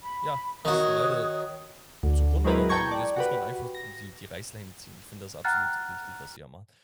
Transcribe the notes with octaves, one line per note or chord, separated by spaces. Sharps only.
B5
D#3 F#4 C#5 D#6
D2
F#3 G#3 C4 E4 A#4 B4
G5 A5 A#5 C#6 G#6
D5
F#4 G4 B4
A#6
F#5 G5 A#5 F6 F#6 A6